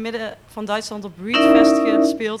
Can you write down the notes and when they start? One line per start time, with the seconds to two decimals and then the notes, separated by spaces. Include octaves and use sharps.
1.34 C#4 D#4 E4 A#4 D5 E5